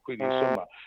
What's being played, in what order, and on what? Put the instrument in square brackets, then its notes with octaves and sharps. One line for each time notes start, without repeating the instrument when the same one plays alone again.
[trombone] C3